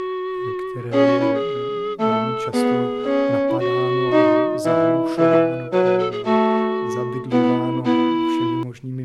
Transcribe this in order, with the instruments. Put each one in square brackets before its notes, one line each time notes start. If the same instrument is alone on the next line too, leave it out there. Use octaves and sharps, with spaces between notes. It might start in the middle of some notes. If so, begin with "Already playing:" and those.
Already playing: [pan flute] F#4
[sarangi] C#4 [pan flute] G#4
[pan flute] F#4
E4
G#4
[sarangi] A3 [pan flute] A4
[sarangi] B3 [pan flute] G#4
[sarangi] C#4
[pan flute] E4
F#4
[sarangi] D#4
[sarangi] E3 [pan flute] E4
[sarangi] E3 [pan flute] B4
[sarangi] F#3 [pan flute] B4
[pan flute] B4
A4
G#4
[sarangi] A3 [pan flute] F#4
[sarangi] B3 [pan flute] E4
[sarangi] B3 [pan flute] E4